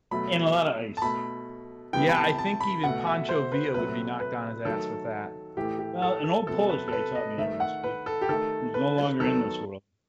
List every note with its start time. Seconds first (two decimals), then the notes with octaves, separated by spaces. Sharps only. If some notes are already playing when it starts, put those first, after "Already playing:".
0.11 B2 F#3 A3 B5
0.97 A5
1.02 B2 A3 B5
1.93 C3 E3 G3 B3 G5
2.09 B5
2.16 A5
2.38 A5
2.60 B5
2.84 B2 A3 F#5
3.07 E5
3.29 C5
3.52 B4
3.74 C3 F#3 A3 B4
4.20 B4
4.65 D#3 F#3 A3 A4
5.57 A2 E3 A3 G4
5.79 G4
6.02 A4
6.24 A4
6.47 C3 F#3 B3 A4
6.69 B4
6.88 A4
6.92 B4
7.15 D#5
7.38 D#3 A3 E5
7.60 F#5
7.84 B4
8.06 A4
8.22 G4
8.29 D#3 A3 A4
8.74 B4
9.20 D#3 F#3 B3 A4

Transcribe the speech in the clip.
And a lot of ice. Yeah, I think even Pancho Villa would be knocked on his ass with that. Well, an old Polish guy taught me that recipe. He's no longer in this world.